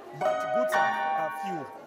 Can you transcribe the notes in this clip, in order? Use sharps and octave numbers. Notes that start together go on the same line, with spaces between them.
D#5 F#5
G5 A#5 C#6 F#6 A6 A#6